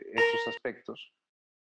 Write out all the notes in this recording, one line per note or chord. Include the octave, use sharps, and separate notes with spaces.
A#4 A#5